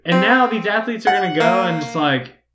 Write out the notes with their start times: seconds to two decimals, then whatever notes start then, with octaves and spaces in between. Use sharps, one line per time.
0.12 C4
1.07 F#5
1.40 A#3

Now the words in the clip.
And now these athletes are gonna go, and it's like,